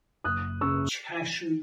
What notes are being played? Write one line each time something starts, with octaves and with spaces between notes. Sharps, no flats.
F#1 D#6 F#6
C#3 C#6 E6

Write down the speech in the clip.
چشم